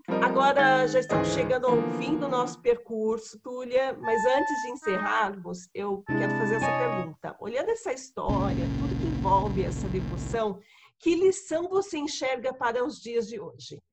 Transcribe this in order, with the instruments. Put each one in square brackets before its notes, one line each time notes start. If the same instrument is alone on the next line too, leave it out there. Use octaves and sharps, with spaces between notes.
[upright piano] F3 G3 C4 A#4 D#5
D#3 G#3 F#5 A6 G7
G#1 D2 E3 G#4 C5 D#5
D3 E3 F3 A#3 B3
[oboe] A5
D#4
[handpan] C3 D4 E4 [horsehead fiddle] G#3 [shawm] A5
[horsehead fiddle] C#5 D#5 [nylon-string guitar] G#5
[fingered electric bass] G#1 C#2 A#2 C#4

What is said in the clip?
agora já estamos chegando ao fim do nosso percurso, Túlia, mas antes de encerrarmos, eu quero fazer essa pergunta. Olhando essa história, tudo que envolve essa devoção, que lição você enxerga para os dias de hoje?